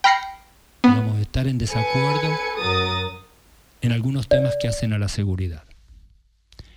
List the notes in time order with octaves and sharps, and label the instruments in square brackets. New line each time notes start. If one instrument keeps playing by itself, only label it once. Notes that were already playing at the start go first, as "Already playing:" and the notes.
[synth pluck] G5 B5 F6 A#6 C7 C#7
B3
[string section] A4 B4 G#5 C#7
F#2 F#3 A#4 D#6 A6
[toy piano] D5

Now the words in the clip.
digamos, estar en desacuerdo en algunos temas que hacen a la seguridad?